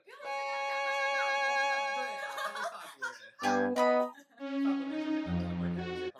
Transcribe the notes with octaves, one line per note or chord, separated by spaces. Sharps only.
C#5 G#5
G2 B3 G4 G#5
B3 D#5 A#5 B5 D#6
C#4
D#4
F2
F#4